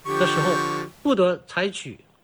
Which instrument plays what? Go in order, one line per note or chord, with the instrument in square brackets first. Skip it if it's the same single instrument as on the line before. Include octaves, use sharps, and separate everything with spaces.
[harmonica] D3 F3 C#6 [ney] G4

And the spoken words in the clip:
的时候，不得采取